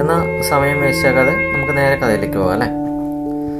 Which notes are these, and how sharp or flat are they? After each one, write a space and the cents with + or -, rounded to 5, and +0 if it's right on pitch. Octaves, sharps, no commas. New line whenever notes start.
C5 +40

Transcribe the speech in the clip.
എന്നാൽ സമയം വേസ്റ്റാകാതെ നമുക്ക് നേരെ കഥയിലേക്ക് പോകാം അല്ലേ?